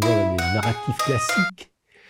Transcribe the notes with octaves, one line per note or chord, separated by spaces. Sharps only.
E4
F#5
G#4
D#5
F5